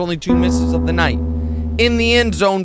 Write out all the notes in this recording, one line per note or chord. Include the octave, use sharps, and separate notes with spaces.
D#2 B3